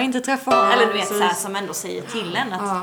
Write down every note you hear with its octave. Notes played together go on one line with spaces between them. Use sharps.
G4 D5 E5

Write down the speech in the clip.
inte träffa honom. Ja, Eller du vet precis. så här, som ändå säger till en att Ja.